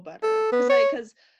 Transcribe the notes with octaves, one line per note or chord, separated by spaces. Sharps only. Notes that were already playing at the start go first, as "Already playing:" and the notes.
A4
B3
C#5